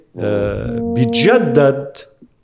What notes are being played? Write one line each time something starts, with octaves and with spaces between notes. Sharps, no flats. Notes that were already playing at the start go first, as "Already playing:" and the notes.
F2
A#3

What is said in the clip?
آه، بيتجدد